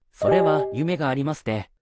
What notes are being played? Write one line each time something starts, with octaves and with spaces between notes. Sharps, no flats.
G4 D5 D#5 G#5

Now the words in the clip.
それは夢がありますね。